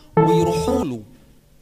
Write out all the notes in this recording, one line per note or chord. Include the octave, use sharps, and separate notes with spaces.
E3 A4
E2
B3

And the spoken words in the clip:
ويروحوا له